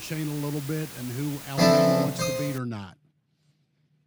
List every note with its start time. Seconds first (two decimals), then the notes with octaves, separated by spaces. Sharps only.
1.58 E3 F3 C4 D4 E4 A4
2.19 C5 D#6